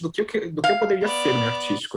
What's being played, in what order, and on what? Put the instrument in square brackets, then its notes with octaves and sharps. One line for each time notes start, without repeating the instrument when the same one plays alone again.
[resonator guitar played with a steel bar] F5
[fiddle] B3 D5